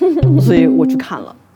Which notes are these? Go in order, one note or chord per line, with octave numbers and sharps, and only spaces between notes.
C3
C4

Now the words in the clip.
所以我去看了。